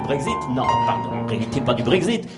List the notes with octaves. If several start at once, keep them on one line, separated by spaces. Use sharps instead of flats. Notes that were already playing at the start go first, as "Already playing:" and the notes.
Already playing: D2 C3 G5 A5
D2 C6
C6
A#2 A#5
A#2
A#1